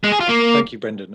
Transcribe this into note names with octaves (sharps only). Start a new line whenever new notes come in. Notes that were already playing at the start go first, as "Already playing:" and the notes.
G#3
G#4
F4
A#3